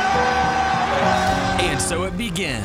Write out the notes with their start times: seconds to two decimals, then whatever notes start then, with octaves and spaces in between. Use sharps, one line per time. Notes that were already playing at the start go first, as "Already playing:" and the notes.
Already playing: D#2 G#3
0.14 D#2 B4
0.43 D#3
0.74 D#2
0.91 C#5
1.02 F#2 D#5
1.32 C#4
1.62 F#3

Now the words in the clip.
And so it begins.